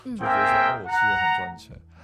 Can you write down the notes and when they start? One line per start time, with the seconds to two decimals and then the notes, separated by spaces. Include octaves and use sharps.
0.22 A#3 C4 G#4 A#4 E5 G5
0.87 F#5 A#5